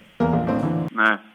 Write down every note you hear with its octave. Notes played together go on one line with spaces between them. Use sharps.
E2 A#3 A#4
A#1
A2 C4 D4
D3 E3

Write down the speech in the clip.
Ναι.